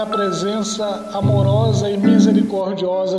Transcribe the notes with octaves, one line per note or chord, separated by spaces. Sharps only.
E6
G#2 C3
G3 A3 C4 D4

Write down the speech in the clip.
a presença amorosa e misericordiosa